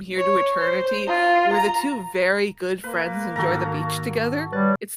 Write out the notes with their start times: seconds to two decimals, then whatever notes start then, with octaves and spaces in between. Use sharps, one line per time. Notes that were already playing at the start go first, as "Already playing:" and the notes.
0.17 C#5
0.59 C5
1.08 F4
1.53 A#5
2.84 A#3 B4
3.36 G#2 D#3 F#4 A4 A#5
4.52 G3 B4 C#5 F#6 A6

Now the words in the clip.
Here to Eternity where the two very good friends enjoy the beach together? It's